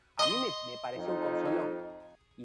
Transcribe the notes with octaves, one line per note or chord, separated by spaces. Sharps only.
D#5 C6
F2 F3 D#4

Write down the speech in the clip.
A mí me, me pareció un consolón y